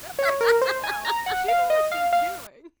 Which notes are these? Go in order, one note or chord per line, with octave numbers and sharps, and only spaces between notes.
C#5
A#4
C5
G#5
A#5
F#5
F5
D#5
F5
F5